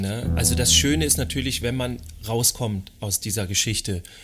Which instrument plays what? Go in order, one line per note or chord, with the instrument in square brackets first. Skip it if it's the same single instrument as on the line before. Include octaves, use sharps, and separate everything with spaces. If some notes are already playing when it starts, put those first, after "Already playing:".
[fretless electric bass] D#1 E2